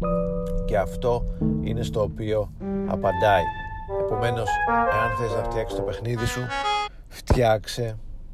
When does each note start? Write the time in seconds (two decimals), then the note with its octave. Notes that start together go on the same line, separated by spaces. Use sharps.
0.01 F3 B4 D5 D#6
1.40 C2 D#3 A3
2.61 G3
3.06 A5
3.89 G3
4.11 B3
4.47 G#5
4.67 A#3
4.87 C5
5.30 A#2
5.69 G2
6.16 B3
6.49 C#4
6.63 G#4